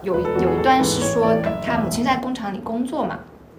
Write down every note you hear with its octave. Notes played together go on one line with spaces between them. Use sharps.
E1 B4
A4
E2 B2 F#4
G#4
A1 A4
G#2 E3 B4
A1 C#5
A2 E3 D5
F#1 E5
E2 B2 E5
G#1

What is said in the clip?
有有一段是说他母亲在工厂里工作嘛，